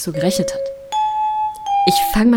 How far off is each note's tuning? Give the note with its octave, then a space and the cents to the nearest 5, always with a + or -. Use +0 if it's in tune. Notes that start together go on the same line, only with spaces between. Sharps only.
C#5 -30
A5 -45
G5 +40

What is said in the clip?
so gerechnet hat. Ich fange